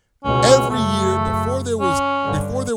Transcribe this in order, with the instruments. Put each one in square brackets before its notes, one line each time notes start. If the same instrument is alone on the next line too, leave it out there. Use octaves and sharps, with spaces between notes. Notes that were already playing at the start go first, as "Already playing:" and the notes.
[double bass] C#2 B2 [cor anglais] C#4
[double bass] F#2 C#3 [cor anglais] A3
[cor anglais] C#4
[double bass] G2 D3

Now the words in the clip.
every year before there was before there